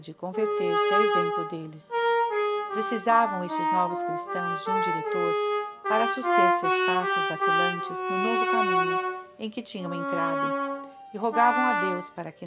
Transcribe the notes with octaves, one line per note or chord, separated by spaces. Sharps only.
G#4
A#4
G#4
G4
D4
D#4
F4
G4
A4
G#4
G4
F4
F#4
G4
G4
F#4
C#4
D4